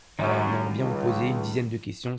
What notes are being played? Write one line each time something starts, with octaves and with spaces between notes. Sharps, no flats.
F#2 D#3 G3 F4
C#2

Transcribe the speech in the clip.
euh, on aimerait bien vous poser une dizaine de questions,